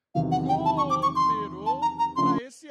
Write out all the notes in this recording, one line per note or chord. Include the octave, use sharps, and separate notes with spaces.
E2 C3 D#3 F#3 F5
F#5
G5
A5
C#6
D6
C#6
C6
A5
A#5
A#5
C#3 F3 A3 D4 C6